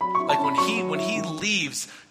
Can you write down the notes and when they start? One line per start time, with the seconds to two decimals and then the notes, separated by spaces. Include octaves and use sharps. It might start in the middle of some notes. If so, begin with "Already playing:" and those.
0.01 F#3 B5
0.15 E4 C#6
0.29 A5
0.39 C#4 B5
0.57 F#3 C#6
0.76 F#3
0.95 E4
1.15 D#3